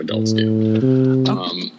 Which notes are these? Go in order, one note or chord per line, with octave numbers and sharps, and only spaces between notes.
A2
C3